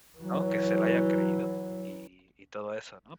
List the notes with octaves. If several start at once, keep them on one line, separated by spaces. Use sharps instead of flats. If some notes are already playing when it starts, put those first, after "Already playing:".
E3 F#3